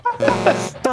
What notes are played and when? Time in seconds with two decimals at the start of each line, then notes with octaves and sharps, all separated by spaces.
0.20 A#2
0.25 G#3
0.29 F#3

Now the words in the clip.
Tá